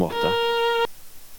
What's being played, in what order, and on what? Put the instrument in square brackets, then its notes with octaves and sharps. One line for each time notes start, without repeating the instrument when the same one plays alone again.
[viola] A#4